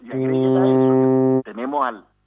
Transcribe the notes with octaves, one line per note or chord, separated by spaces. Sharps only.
C3